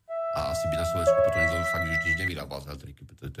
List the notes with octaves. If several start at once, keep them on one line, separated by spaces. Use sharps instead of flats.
E5
C#5
B6